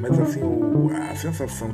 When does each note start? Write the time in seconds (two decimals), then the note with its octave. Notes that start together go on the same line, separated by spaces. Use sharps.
0.09 C#3 E3 C4
0.21 D#4
0.25 D4
0.42 F#2 E4
0.52 D#4
0.62 D4
0.72 D3 D#4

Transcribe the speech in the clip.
mas assim, o, a sensação